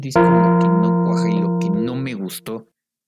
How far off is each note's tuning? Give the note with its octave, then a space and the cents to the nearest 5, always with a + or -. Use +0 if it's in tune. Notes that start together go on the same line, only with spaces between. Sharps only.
F3 +0 F4 -40 A#4 +0